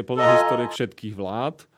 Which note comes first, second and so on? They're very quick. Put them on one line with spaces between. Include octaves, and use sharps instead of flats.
A4 D#5 A#5 F4 G#5